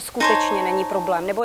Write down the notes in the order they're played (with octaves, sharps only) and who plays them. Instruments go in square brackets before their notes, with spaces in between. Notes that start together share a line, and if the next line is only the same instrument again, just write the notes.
[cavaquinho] D#4 C5 C#5 [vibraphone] G#5 A5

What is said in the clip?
skutečně není problém, nebo